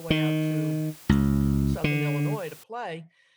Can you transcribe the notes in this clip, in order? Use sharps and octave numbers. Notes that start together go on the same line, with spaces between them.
D#3
C#2
D3